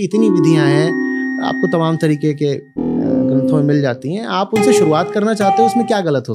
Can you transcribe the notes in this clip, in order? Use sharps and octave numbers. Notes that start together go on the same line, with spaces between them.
D4 E4 F#4
C4 A#6
E1
C3
G#4
G4